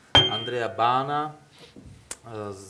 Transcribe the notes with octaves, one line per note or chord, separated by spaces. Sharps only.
G7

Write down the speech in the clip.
Andreja Bána, e,